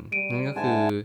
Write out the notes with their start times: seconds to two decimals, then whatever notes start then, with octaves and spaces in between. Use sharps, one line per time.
0.12 G3 D7 D#7
0.56 G#2 D3 E4 F#5 G#5 A5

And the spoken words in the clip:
นั่นก็คือ